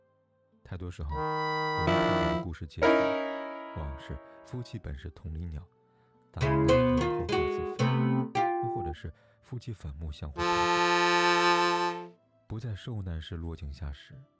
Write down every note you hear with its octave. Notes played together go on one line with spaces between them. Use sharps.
D#3 B5
F3 D4 E4
C#4 D#4 E4 A#4 C#5
C#3 G#3 E4
B2 B3 C5
D#3 F4
G#3 F#4
C3 A3 B3
F4 G4
F3 A4